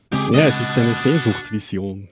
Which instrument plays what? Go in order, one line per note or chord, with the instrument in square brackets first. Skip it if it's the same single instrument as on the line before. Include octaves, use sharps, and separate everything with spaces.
[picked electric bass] C#3 G#3 C4 [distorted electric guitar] G4 G#4 [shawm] D6
[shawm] D4 [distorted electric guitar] F#4 D#5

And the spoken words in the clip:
Naja, es ist eine Sehnsuchtsvision.